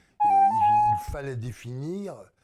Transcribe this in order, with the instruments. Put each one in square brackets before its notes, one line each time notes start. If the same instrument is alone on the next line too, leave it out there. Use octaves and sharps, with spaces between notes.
[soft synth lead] G#5
G5
G5
A5
G#5